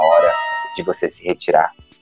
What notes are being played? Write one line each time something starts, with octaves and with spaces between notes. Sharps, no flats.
B5
D#5
E5
A#5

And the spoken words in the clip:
hora de você se retirar.